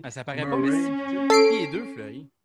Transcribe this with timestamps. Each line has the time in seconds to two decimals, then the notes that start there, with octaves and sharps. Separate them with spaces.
0.47 C#4
1.30 A4 C7 D7